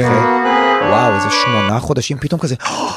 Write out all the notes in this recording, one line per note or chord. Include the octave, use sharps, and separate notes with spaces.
A#3 B3 F#4
A#3 C4 G#4 B4 F#6
D4 C#5
B4 C#5 D6 F#6